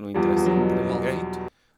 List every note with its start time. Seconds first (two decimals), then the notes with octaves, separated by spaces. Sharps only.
0.14 E2 F3 G3
0.36 E2
0.46 F#3
0.57 B2